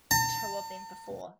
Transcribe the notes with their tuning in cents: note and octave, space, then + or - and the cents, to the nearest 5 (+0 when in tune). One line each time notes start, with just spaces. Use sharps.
A5 +45